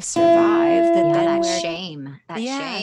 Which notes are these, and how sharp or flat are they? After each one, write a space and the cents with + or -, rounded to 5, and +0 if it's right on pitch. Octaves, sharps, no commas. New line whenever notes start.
E4 +40